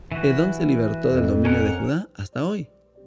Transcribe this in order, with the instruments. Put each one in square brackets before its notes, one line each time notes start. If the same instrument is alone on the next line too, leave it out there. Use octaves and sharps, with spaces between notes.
[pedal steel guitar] E3 F#4
[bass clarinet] F2
[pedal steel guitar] C#4 A#4 F#5